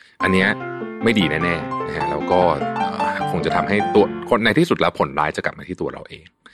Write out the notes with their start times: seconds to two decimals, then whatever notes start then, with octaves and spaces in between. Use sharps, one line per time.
0.20 C4 C6
0.41 C3
0.60 F4
0.81 A3
1.01 C4
1.21 C3
1.41 C4 D6
1.60 C3
1.71 C6
1.80 A4
2.00 F3 A5
2.20 C4
2.31 G5
2.41 C3
2.60 A3 F5
2.76 A5
2.80 G2 G5
3.00 D4 A5
3.20 D3 G5
3.40 A3
3.50 F5
3.61 G2
3.80 F3 G5
4.00 D2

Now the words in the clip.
อันเนี้ยไม่ดีแน่ๆนะฮะแล้วก็คงจะทำให้ตัวคนในที่สุดแล้วผลร้ายจะกลับมาที่ตัวเราเอง